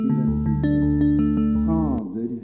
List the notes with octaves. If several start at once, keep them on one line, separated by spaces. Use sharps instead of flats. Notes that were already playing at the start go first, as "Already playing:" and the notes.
Already playing: A3
D3
D2
D3
D4
D2
D4
A3
A3
D2